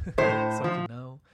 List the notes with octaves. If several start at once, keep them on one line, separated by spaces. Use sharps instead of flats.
A2 C5
F3